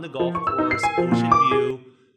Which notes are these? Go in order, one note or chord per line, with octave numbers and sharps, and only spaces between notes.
F3
C#6
E6
D#4
C7
G#5
F3
A#2
D6
G#4